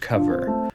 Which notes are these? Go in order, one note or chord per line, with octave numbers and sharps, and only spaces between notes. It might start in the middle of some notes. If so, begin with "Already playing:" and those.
D4 F4
C4
A3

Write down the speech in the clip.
cover.